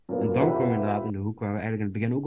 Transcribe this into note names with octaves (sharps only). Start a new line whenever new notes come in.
F#2 A#2 B3
F4 G4 B4 C5 E5 F#5